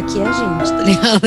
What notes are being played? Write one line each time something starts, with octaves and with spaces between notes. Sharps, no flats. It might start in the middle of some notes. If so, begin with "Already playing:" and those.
Already playing: E2 C3 E3
F4
E4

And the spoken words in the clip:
aqui é a gente, tá ligado?